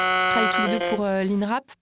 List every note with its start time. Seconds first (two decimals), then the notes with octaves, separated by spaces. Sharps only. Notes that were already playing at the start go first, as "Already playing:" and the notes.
Already playing: F#3
0.53 F#3
0.66 F3
0.80 F3